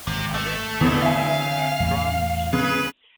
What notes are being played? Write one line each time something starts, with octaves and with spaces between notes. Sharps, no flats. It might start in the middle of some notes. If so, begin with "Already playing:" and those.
G#1 C3
A3
E2 D3 C4
E5 F5 G#5
E2 A2
C#3 B4